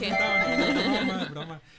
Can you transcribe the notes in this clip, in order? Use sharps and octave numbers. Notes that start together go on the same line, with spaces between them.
D5 E5 G5 C7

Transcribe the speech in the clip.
No, pintaba, no, no, no, broma, broma.